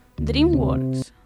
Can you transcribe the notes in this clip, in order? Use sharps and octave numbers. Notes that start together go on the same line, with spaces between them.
D2
C3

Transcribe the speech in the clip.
DreamWorks.